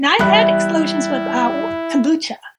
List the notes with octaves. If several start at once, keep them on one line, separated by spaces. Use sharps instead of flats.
E2 G3 E4 E5 B5 F#6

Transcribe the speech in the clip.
Now I've had explosions with uh, kombucha,